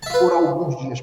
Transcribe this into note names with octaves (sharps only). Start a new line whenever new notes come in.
F4 B4 E5 A5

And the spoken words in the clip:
por alguns dias.